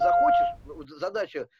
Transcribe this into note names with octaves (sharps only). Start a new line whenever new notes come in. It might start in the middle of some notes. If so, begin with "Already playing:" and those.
Already playing: F5